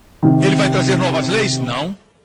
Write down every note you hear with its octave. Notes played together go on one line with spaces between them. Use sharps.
C3 D#3